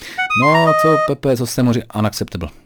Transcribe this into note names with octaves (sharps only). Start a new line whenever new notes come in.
F#5
D#6
C6
A#5
D#5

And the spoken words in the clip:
No co Pepe, co jste možná unacceptable.